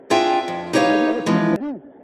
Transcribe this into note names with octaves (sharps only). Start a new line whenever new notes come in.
C4 D4 F4 G#4 E5 G5
F2
D#4 G4 B4 C#5 D#5 F5
E3 F3 G#3